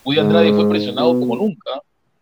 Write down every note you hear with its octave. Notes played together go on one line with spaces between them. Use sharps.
G#2
B2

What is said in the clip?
Andrade fue presionado como nunca.